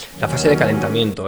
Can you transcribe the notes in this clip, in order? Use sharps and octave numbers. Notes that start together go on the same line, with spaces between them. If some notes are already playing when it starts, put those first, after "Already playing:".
D#2 D#3 F#3 C#4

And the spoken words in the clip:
La fase de calentamiento.